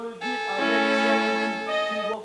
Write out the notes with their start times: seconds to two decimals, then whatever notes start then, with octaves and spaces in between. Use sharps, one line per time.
0.21 A4 G#5
0.57 A3 C#4 E4
1.68 D#5